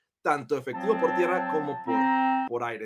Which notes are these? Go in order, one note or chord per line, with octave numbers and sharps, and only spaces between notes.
F3 F#3 C4 A5
C4 A#5